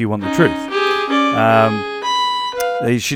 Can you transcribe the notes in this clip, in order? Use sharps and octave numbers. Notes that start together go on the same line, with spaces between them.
C#4 D#4
G4 G#4
C#4 D5
G#4
B5
B4 F5